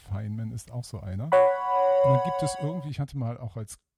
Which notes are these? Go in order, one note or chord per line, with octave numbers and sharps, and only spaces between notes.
C#5 F#5 B5